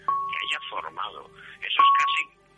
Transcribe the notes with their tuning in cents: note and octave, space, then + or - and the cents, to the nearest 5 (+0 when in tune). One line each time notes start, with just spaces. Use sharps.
C#6 -5
C#6 +0